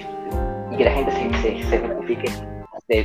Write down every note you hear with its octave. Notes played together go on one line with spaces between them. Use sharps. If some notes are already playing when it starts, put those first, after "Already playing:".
Already playing: D#3 G#3 G4
G#2 G3 C#4 F4 C5
F3 C4 F4 G#4 C5
G4
A#2 G3 A#3 F4 G4 A#4
F3 C4 F4 G#4
G#2 D#3 G#3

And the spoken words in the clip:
estúpido. Y que la gente se, se, se justifique de,